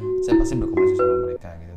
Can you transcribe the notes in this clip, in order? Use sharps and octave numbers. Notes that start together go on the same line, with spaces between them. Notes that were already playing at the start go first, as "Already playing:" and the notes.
Already playing: F#4
E4
F#4
B4